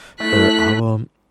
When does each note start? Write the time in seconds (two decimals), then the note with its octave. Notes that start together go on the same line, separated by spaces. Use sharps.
0.20 A3 E4 F#6 B6